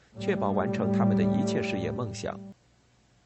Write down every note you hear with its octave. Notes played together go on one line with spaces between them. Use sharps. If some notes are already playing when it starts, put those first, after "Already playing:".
A2 G3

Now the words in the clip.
确保完成他们的一切事业梦想。